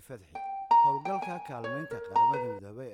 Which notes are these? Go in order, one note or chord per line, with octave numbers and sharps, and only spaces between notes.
G5
A#5
G5
G#5
C#5
A#4
A#5
B4